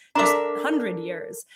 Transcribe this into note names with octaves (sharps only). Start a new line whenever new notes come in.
D4 A4 A#4 D5 E5 A#5 C6 D6